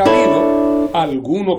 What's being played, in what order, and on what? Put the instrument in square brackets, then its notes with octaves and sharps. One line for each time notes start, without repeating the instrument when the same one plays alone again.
[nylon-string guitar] D4 E4 A4 C#5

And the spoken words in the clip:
habido alguno